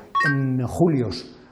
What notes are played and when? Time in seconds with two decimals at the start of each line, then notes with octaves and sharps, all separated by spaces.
0.15 C#6
0.20 A#6
0.26 G6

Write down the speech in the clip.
en julios.